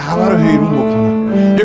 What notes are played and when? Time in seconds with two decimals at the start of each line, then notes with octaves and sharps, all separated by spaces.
0.13 A3
0.42 G#3
0.70 A3
1.27 G3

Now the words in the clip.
همه رو حیرون بکنم. یه